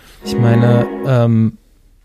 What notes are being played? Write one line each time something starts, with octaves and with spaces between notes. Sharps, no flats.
G#3 B3 C#4 E4 F#4 A#4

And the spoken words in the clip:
Ich meine, ähm,